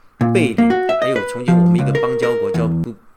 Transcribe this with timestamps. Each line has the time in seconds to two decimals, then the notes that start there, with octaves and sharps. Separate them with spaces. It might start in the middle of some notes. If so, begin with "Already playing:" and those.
0.21 A#2
0.58 A#3
0.70 F#4
0.89 E5
1.02 D#5
1.16 B4
1.48 F3
1.79 C#2
1.95 A#4
2.23 A#4
2.54 E2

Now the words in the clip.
贝林，还有从前我们一个邦交国叫布